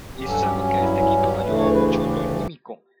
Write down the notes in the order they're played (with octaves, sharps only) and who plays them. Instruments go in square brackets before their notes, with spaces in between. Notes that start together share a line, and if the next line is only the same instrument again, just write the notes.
[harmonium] G2 F#3 C#4 G4
A4
G4
E4
E4
G4
D2 C#3 E3 A3 B4
C#5
B4
G4
G4